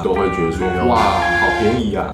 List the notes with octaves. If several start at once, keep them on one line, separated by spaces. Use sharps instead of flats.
G4
F#4
F4 F5 G5
G#5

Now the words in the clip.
都会觉得说哇，好便宜啊！